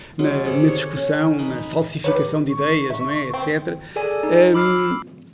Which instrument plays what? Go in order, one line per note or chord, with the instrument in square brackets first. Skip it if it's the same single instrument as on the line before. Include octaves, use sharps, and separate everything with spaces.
[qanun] F#3 G#3 C#4
C3 G#4 A4 D5
C#5
C#4
D#4 B5
[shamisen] G3 B4 C#5
[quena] C#6
[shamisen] E5
C4
[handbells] G#4 A4 D5 G#5
D#4
B5 D6 E6 F6 C7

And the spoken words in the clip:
na, na, discussão, na falsificação de ideias, não é? etc., um,